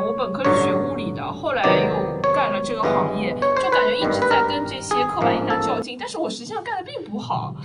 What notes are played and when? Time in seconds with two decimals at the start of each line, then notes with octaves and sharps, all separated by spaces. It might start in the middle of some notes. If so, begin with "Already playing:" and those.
Already playing: C#5
0.45 A1 G2 D3 F#3 C#5
1.63 E2 C3 D#3 F#3 B3 D5
2.24 C#5
2.83 G1 G2 E3 G#3 B3
3.42 C#5
3.57 C5
3.72 B4
4.01 G#1 G2 D#3 G3
4.22 B4
4.31 A#4
4.91 G#4
5.21 A1 G#2 F3 A#3
5.50 A4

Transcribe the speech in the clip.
我本科是学物理的，后来又干了这个行业，就感觉一直在跟这些刻板印象较劲，但是我实际上干的并不好。